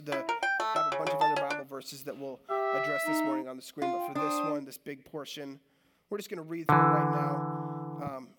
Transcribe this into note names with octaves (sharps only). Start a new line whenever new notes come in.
E4
A#4
G5
A3
E5
C#3
C#3
A5
C#4
D4
G4 E5
D#4
F4
G5
D4 C5 G5 D#6
D3 E3